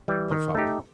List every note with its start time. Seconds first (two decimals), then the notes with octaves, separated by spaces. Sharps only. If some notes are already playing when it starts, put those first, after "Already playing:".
0.08 E3 G3
0.31 D#3
0.55 A3 D#4 G4